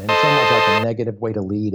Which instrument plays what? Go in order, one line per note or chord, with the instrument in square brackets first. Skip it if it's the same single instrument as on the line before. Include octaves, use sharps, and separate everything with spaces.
[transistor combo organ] A4 C5 D#5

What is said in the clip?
And it's almost like a negative way to lead.